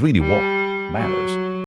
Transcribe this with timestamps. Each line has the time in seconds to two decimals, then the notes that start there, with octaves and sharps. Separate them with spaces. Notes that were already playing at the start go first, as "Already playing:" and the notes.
0.20 G3
0.95 F#3